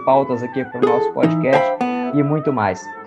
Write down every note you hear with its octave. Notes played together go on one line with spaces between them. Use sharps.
G#4 A4
E3 D#4
C5 F5 G5 G#5 B5
B3